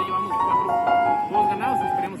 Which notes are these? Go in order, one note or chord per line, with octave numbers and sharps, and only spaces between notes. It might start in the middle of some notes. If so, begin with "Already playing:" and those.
Already playing: C#6
A5
A#5
B5
F5
F5
G#5
G#5
G5
G5